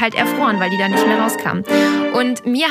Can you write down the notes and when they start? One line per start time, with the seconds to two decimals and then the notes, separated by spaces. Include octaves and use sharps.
0.15 F3 A#3 D4 C6
0.54 A#5
0.92 D3 G#3 C4
1.67 G3 A#3 D4 D5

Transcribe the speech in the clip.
halt erfroren, weil die da nicht mehr rauskamen. Und mir